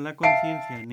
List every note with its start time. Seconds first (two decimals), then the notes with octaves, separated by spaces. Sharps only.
0.23 E5 F5 A5 C7 D7